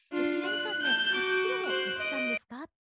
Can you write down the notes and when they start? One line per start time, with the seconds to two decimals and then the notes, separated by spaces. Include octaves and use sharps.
0.12 D4 F4
0.45 F#6
0.82 A5 G6
1.12 F#4 D6
1.66 C5 F#6
1.98 D#5 D7